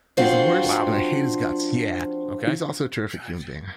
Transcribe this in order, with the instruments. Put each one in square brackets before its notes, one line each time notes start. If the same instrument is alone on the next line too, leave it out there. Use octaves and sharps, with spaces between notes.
[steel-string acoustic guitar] F3 C4 D4 F4 F#4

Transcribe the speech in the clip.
He's the worst, Wow. and I hate his guts. Yeah. Okay. He's also a terrific human being.